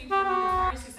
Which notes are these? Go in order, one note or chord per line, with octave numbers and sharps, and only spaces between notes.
G4
G4
F#4